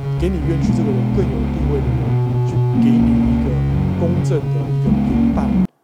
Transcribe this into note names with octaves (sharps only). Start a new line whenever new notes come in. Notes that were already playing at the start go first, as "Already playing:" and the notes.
Already playing: C#3
C#2
C#3
B2 G#3 B3
B2
C#2
C#2
C#2
B2
B2
B2
B2
B2 A#3 C#4
C#2
C#2
C#3
F#2
C#3
C#3
C#3
C#3
C#2 G#3 B3
C#2 A#3 C#4
C#2 G#3 B3
F#3